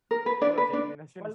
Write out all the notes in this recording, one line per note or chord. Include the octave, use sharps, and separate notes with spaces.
A#4
B4
D4 D5
B4
D4 D5